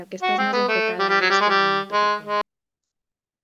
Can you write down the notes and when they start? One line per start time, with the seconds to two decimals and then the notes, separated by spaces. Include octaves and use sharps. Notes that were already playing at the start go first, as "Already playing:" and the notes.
0.23 F#4
0.38 C4
0.53 B3
0.68 A3
0.99 G3
1.09 G3
1.21 F#3
1.30 G3
1.40 G#3
1.49 G3
1.92 G#3
2.23 G#3